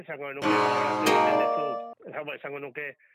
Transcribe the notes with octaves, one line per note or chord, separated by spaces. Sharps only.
G#2 B2 D4 D5
A#3 D#4 F#4 G#4 D#5 G5
D5